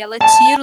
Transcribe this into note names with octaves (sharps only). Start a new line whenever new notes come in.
A5